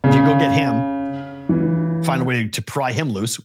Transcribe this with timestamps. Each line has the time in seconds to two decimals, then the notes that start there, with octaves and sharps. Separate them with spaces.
0.04 C#3
1.49 E3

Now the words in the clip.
If you go get him, find a way to pry him loose.